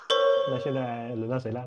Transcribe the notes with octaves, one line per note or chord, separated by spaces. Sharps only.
A#4 C5 C#5 C#6